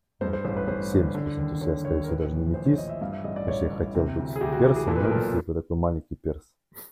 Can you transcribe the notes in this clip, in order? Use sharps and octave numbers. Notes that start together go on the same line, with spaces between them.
G2 C5
C5
A1 C5
B4
A1 C5
D3
D3
D#2
D3 C#5
D#2 C#5
A#4
A2 B4
A#1
A#1 C5
C#5
E3 D#5
E5
G2 F5
E5
A1 D#5
D5
A1 C#5
E3
C3
D2
G#4
D2 G4
F#4
E3 G4
G#4
A#2 A4
B4
A#4
B1 A4